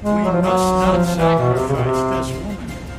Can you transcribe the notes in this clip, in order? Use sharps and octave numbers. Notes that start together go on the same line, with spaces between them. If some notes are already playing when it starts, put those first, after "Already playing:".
G#3
F#3
F3
F#3
F#3
F3
F3
E3
B2
C3
C#3
B2
C3